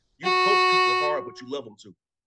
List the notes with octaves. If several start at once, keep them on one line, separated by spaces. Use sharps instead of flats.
F#4